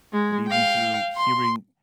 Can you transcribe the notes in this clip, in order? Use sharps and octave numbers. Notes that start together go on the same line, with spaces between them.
G#3
F5 G5
C6